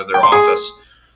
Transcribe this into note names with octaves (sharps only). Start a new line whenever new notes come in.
G5
C6
G#4